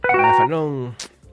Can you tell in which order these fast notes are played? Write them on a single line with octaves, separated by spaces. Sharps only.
B4 F#5 F#4 G5 A#5